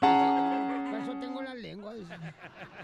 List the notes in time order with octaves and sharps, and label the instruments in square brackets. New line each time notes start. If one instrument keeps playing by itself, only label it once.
[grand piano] C#4 G#4 F#5 A5 A#5